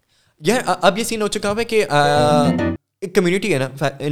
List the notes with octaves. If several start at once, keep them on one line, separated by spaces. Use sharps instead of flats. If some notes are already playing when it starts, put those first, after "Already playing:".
B4
B2
E3
E2 F3 C4 A#4
F2 F#3 D4 E4 D5 D#5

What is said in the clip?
یار اب یہ سین ہو چکا ہے کہ ایک کمیونٹی ہے نا